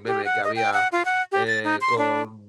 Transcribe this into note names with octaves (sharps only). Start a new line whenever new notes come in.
G4
F#5
D#5
G5
F#5
F4
F#5
G4
A6
D#4
C6
D4